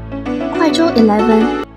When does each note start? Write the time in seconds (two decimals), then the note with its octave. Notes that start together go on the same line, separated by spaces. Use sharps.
0.12 C#4
0.26 B3 D4
0.40 C#4 E4
0.55 D4 F#4
0.68 B3 D4
0.83 C#4
0.98 B3 D4
1.19 F#4 A4
1.31 G#4
1.40 D4 F#4